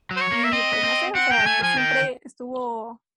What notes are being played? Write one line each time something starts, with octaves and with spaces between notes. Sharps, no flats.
F#3
C5
C#5
A#3
E5
C4 D#5
B3
C4
C4 F#5
A#3 G5
G#3
A3 G#5
F3 G#5
D#3 G5